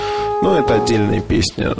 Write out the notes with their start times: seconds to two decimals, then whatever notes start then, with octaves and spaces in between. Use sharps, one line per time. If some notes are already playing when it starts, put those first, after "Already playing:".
Already playing: G#4
0.61 D#2 C#3 F#3